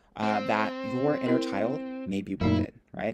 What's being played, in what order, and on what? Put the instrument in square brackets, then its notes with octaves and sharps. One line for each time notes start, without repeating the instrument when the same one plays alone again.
[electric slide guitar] C4
[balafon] E4 A#4
[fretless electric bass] F#2 A#2 [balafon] A3 D#4 [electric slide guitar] E4